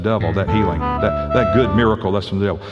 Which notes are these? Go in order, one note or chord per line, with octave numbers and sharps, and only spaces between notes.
G#2
D2 A4
B3
E5
E5
D4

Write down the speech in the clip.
devil, that healing, that, that good miracle, that's from the devil.